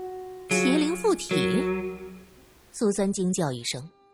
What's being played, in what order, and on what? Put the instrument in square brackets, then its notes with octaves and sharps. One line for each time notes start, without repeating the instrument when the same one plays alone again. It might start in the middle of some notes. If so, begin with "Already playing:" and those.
Already playing: [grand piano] F#4
[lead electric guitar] F#3 [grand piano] F4 G#4
[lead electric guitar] F#3 [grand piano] F#4 A#4